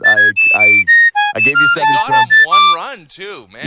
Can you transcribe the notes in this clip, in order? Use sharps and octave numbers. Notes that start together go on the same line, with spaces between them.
A6
G#6
E7
D7
A#6
G#5
E7
F6
A5
A5
A6
D6